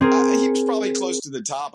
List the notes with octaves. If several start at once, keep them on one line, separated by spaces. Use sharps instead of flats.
C4 G#4 A#4